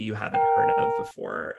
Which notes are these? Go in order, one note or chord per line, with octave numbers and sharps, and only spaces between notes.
A#4 G5